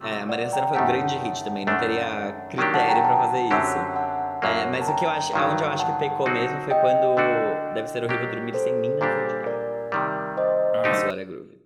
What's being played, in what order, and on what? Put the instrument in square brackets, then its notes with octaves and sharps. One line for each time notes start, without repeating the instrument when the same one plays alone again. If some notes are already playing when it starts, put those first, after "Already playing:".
Already playing: [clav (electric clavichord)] C3 F#3 A3
[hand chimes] D5 F#5
G5 A#5
[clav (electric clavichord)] F#2 D#3 A3 D#4 G4 [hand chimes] F#5 A5
[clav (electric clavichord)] F#2 D#3 A3 D4
D#3 F#3 A#3 D4 G4
[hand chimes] F#5 A5
G5 A#5
F#5 A5
[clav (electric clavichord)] F#2 D3 F#3 C4 G4
[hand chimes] F#5 A5
[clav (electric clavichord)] F#2 F#3 A#3
[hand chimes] A5
G5 A#5
[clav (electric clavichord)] G2 D#3 F#3
[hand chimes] F#5 A5
[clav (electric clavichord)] F#3 C4 D#4 F#4
[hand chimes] D#5 G5
[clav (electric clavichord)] D3 A3 D4 F#4
F#3 A#3 D4 G4
[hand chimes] A4 C5
[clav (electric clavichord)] A#2 G3 D4 G4
[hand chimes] A#4 D5
[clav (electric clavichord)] C3 D#3 G3
[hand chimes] C5 D#5
[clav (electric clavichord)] D3 A3 D#4 G4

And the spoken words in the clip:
É, a Marina Senna foi um grande hit também. Não teria critério pra fazer isso. É, mas o que eu acho, aonde eu acho que pecou mesmo foi quando Deve Ser Horrível Dormir Sem Mim não foi indicada. Ah, com a sim. Glória Groove.